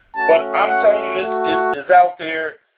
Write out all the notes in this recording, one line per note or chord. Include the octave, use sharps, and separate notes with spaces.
A3 C#4 F#4 A5
F#5
A3 F#4